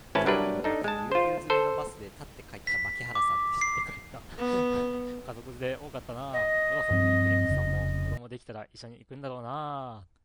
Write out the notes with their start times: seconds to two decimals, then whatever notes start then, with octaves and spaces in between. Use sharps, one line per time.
0.15 G#1 C#4 E4 B4 A5
0.26 F#3 G3 D4 E4 A#4 B4
0.64 D4 D#4 A4
0.84 G#3 A5
1.12 F4 C5
1.50 A4 C5
2.67 B6
3.15 D6
3.61 C7
4.38 B3
6.33 D#5
6.90 G2 F3 C4
7.48 F1 C#3